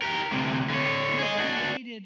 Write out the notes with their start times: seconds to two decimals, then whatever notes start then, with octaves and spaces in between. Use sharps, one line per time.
0.02 G4 A#4
0.32 D2 C3
0.70 D3 C#5
1.19 G#4 D#5
1.37 D4 F#4